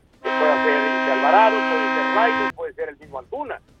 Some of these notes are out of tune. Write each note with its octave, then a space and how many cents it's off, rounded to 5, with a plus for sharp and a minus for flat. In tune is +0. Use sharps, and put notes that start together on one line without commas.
C4 +0 D#4 +45